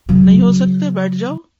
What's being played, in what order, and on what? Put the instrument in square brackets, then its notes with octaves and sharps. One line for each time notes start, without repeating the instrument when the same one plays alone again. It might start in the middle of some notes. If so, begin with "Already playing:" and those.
[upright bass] C#3 F#3